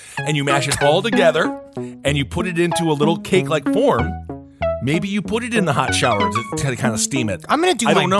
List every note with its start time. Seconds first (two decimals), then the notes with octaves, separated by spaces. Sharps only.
0.17 C#3 G#5
0.50 E3 D#5
0.81 C#3 F#5
1.12 B3 G#5
1.44 C#4
1.77 B2
2.07 E2
2.40 A3
2.71 E4 G#5
3.03 G#3
3.35 C#3
3.66 C#4
3.99 E2 F#5
4.29 C#3
4.61 E2 E5
4.94 G#3
5.25 F#2
5.56 E3
5.88 F#2 F#5
6.04 D#6
6.11 C#6
6.20 G#3 B5
6.35 C#6
6.52 D#3
6.84 A3
7.16 D#3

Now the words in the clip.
And you mash it all together, and you put it into a little cake like form. Maybe you put it in the hot shower to, to kind of steam it. I'm gonna do I my know.